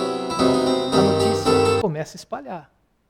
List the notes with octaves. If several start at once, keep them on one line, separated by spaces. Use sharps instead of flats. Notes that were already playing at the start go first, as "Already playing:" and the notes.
Already playing: C3 F#3 B3 E4
E4
C3 F#3 B3 D#4
D#4
C4
G2 D#3 G3 C4 D#4
G4
G2 D#3 G3 C4 A4
A4